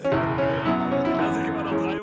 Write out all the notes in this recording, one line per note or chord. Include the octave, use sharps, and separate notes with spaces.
C#4
F#1 E2 B2 E4
C#4
F#2 F#3 B3 E4
C#4
E4
G#1 F#2 E3 B3
E2 E3 G#3 C#4